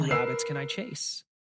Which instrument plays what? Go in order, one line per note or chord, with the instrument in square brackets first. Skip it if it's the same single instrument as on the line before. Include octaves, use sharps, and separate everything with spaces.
[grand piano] A#4 B4 E6 C7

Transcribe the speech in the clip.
How many rabbits can I chase?